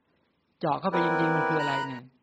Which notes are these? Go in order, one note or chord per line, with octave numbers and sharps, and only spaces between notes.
B3 C4 E4 A#4 B4 D5
A#5 B5 F#6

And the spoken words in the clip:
เจาะเข้าไปจริง ๆ มันคืออะไรเนี่ย